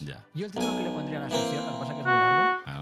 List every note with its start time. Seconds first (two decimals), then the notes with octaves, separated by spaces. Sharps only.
0.57 B1 G#5
1.31 E3 A#3 C4
2.07 F#4